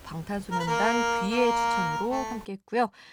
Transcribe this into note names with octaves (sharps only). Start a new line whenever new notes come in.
A#4
B4
A#3 A#4
A#3 A#4
A3 A4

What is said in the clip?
방탄소년단 뷔의 추천으로 함께 했고요.